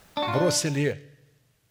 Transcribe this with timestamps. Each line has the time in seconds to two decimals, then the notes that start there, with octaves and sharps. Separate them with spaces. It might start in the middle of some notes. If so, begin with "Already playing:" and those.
0.17 D4
0.22 F#4
0.28 F4
0.33 D4